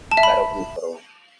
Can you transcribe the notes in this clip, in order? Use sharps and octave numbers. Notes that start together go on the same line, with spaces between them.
A5
E5
B5